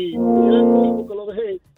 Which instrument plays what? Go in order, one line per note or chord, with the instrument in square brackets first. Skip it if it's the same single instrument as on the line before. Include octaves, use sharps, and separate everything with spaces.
[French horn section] F2 A#3